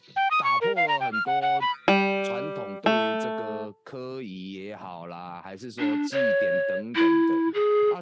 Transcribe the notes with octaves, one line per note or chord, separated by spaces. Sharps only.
G5
D#6
C#6
A#4
F5
A#5
G5
F6
F#5
F#5
B5
G3
A3
D4
C#5
E4
G#4